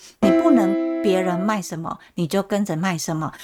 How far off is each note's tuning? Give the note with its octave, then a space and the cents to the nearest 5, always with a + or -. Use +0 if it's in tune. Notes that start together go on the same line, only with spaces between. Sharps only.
C4 +0 E4 +0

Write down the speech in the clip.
你不能别人卖什么你就跟着卖什么。